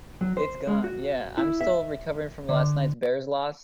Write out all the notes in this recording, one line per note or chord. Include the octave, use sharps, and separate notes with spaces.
F#3
C5
G#3
F#4
E4
E5
D3